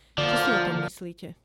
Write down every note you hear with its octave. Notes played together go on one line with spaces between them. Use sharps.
D3 F3 A#3 D5